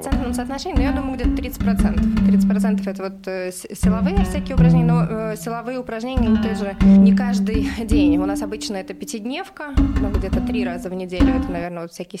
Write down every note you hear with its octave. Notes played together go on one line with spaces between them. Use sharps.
B3
C#4
C4
C#4
G3
G#3
A3
G3
F#3
G3
F#3
E3
A#3
A3
G#3
G3
G3
C#4
D4
C#4
C4
B3
B3
C#4
C4